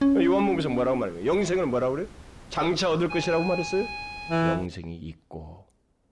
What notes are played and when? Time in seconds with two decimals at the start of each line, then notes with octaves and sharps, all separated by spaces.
0.01 C#4
3.10 G#5
4.29 E3